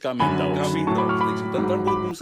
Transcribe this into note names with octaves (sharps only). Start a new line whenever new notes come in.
F#2 D3 F#3 G#5 B5
A2 F#3 A5 C#6
B5 D6
C#6 F6
B5 D6
G#2 F#3
B5 D6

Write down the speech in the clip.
kā Mindaugs. Kā Mindaugs, teiksim, tad varbūt mums